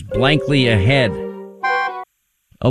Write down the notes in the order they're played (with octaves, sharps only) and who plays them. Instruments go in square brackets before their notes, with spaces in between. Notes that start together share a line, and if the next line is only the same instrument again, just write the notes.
[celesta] G4 C5 [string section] C#5
[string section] G3 A#4
[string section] F#4 B4 [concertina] G5 C6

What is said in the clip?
blankly ahead. A